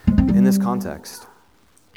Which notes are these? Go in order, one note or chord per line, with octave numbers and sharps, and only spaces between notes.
G#3
C4
G3